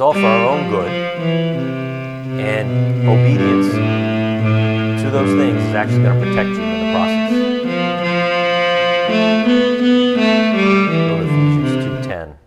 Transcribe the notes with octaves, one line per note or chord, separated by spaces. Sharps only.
G3
F3
F3
E3
C3
C3
B2
B2
G2
A2
A2
G2
A2
B2
G3
A3
B3
F3
F3
A3
B3
B3
A3
G3
E3
D3
C3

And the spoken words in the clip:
all for our own good. And obedience to those things is actually going to protect you in the process. Go to Ephesians 2:10